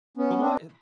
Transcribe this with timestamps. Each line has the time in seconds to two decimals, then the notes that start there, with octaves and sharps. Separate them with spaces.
0.17 B3 C#4
0.40 C4 D4